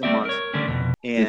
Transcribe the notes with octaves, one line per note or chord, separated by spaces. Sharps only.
G3 A3 C4 F#4 D5 E5
A#4 C#5
D3 G3 A3 C#4 D4
C2 F2 B2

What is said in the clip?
a month and